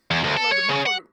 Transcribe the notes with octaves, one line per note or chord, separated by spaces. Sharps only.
E2
D2
A4
C#5
C#3
F#5